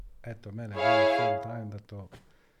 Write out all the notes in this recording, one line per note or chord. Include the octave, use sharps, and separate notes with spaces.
E4 G#4 C#5 F5